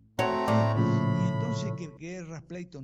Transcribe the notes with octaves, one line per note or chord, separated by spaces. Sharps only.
A3 C4 F#4 C#5 A#5
A2 D5
A#2 C#3 F3 B5